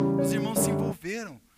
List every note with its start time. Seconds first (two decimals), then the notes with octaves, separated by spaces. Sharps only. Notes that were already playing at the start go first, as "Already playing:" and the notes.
Already playing: E2 C#3 G3 C#4
0.19 C#5
0.56 F#2 D3 G3 C#4 C#5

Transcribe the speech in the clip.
os irmãos se envolveram,